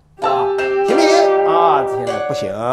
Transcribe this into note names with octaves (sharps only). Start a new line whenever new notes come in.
G4 F5 G#5 A5 E6
C4 G6 E7
G3 C4 D#4 F4
D4 C#5 F#5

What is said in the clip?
是吧？行不行啊？现在不行，